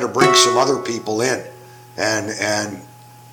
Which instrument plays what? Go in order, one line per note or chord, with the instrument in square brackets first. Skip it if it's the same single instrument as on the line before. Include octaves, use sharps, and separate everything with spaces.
[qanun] F#4 E5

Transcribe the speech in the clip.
to bring some other people in, and and